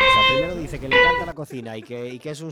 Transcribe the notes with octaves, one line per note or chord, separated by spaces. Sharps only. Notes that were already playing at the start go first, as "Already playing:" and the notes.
C5
B4